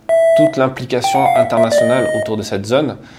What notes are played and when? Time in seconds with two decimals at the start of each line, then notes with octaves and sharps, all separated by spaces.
0.09 E5
1.04 G5
1.15 F#5
1.26 F5
1.36 E5
1.57 E5
1.72 D5
1.78 D#5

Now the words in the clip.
toute l'implication internationale autour de cette zone,